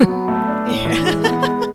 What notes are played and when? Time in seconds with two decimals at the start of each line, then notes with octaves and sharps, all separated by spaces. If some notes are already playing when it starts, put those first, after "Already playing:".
Already playing: F#3
0.08 B3
0.28 A3
0.48 D4
0.67 A2
0.85 E3
1.05 G#3
1.24 B3
1.43 G#3